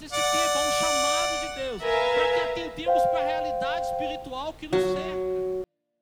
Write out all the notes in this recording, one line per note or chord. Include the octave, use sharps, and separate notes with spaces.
D5 F#5
A#4 B4 E5 F5 G#5 A#5
C5 F5 G5
F#3